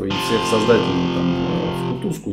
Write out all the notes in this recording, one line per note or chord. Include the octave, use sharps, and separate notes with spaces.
C3 F3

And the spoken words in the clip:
и всех создателей там, э, в кутузку